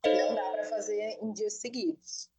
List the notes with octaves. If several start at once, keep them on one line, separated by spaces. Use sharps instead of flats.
D#4 A4 C5 C#5 D#5 F5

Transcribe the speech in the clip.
Não dá para fazer em dias seguidos.